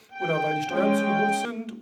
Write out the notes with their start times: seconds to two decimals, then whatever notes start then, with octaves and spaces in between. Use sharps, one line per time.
0.15 G5
0.72 G#3 C#4 G5